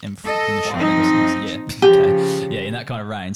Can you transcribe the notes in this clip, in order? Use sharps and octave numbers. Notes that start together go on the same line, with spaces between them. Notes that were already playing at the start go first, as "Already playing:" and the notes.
A4 D#5
F3 C4 D#4
C#3 F3 G4